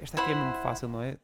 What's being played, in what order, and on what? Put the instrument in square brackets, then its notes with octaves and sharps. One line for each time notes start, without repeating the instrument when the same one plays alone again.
[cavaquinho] E4 C5 F#5 B5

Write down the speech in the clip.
Esta aqui é mesmo fácil, não é?